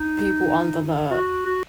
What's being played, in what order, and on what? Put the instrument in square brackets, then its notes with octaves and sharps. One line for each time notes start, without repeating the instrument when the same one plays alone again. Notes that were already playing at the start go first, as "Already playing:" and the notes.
Already playing: [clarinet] D#4
F#4
F#4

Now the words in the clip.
people under the